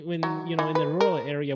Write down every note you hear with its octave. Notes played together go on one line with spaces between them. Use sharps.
F#3
E3
B4
A#4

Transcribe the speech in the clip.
when you know in the rural area